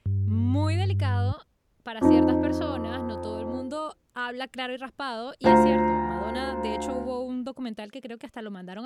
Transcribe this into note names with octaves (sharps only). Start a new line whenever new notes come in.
G2
F2 D#4
D2 F4 C5 A#5